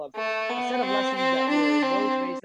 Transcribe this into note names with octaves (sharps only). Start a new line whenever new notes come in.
A3
B3
C4
C4
D4
C4